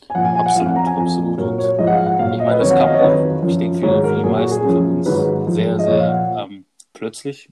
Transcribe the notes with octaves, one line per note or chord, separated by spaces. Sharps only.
G#5
A#2 F3 F#5
G#5
G#5
F#5
F2 F3 F5
F#5
A#5
G#5
F2 F3 G#5
A#2 F#3 A#4
C#5
G#2 F3 D#5
F#5
F5
F#5
A#2 F#3 F5
D#5
B4
F2 D#3 F#3 C#5
F#5
F5
D#5
C#5
F2 D#3 F#3 B4
F#2 F3
G#2 D#3 F#3 C#5
A#4
A#2 F#3 G#4
F#4
G#4
F#2 C#3 F3
G#2 D#3 F#3 B4
G#2 F3
D#5
A#2 F3 C#5
F5
F#5